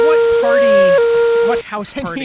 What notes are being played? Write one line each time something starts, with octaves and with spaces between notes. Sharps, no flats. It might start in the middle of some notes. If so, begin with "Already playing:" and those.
Already playing: A#4
C#5
A#4